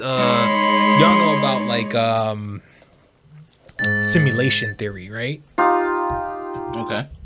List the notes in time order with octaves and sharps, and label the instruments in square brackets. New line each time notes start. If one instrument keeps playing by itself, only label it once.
[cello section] G#3 D#4 C#5 [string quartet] B5 C6
[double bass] G#2 [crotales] A6
[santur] D#4 F4 G4